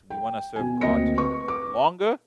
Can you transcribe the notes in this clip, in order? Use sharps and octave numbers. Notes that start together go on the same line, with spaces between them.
G5
B2 G#5
D2 A#3 C4 D#5 A#6 C#7
B4 C#6
D6